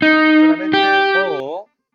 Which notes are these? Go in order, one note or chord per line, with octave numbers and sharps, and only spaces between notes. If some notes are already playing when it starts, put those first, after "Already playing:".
D#4
G4